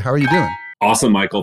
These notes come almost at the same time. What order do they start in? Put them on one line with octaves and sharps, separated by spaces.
C#7 G6 G#5 A#5 B6